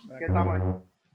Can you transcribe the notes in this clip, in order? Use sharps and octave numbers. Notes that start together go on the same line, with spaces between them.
F#2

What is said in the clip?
¿Qué tamaño?